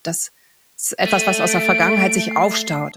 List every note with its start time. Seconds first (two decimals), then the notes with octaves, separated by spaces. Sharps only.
1.06 A3 D#7
1.48 D7
2.28 C7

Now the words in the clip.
dass ist etwas, was aus der Vergangenheit sich aufstaut.